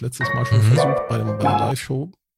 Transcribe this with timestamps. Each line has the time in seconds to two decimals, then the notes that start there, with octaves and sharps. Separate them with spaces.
0.21 C#5 C#6 A#6
0.76 B4 C5 D5 E5 F#5 C#6
0.98 D6
1.27 C5
1.43 C#3 F4 F#5 G#5 C6 E6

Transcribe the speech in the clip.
letztes Mal schon Mhm. versucht, bei, dem, bei der Live-Show